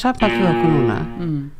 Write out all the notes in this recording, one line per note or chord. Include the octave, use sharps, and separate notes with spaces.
A#2